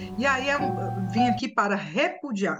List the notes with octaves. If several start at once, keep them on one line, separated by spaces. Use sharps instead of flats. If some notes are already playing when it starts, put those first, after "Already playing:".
Already playing: G2 F#3
A#2 F#3 G5
F#5